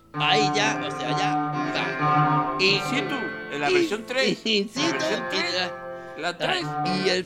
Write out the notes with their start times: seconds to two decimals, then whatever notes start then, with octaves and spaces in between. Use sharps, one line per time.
0.14 D3
0.37 D3
0.60 C3
0.74 F3
0.84 D3
1.06 D3
1.29 D3
1.52 C3 F3
1.75 C3 F3
1.99 D3
2.07 F3
2.14 D3
2.21 C3
2.68 D3 G3
2.85 C4
2.91 F3 A3
4.76 C3 F3
6.60 D3
6.84 F3 A3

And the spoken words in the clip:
Ahí ya, o sea, ya va. In situ, en la y- versión 3. in la situ, versión y 3. la- La 3. y el